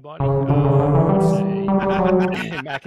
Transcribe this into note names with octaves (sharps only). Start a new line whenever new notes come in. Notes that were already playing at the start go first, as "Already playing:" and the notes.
C#3
D3
C#3
D3
E3
G3
G3
G3
F#3